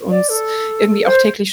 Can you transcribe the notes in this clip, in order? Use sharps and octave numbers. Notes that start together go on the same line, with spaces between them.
D5
A4
A4
C5